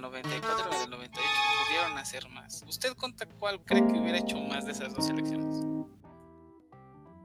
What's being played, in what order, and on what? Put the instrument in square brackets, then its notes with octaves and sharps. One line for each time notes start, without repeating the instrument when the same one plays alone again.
[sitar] D3
A3
F#4
[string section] A4 G#5 C#6 D#6 A6
[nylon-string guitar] G#3 A#3 C4 G4 E5 F5
D#3 C4 D#4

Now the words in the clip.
94 y la del 98, pudieron hacer más. ¿Usted cuenta cuál cree que hubiera hecho más de esas dos selecciones?